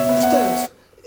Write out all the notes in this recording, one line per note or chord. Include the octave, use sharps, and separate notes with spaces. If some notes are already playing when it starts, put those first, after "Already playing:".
Already playing: B2 C#5 E5
B3
F#5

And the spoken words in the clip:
Portanto